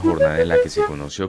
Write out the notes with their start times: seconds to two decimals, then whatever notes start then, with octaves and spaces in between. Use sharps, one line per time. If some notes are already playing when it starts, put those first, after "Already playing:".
0.03 E4
0.19 C#5
0.37 B4
0.52 B4
0.77 G#4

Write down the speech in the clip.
jornada en la que se conoció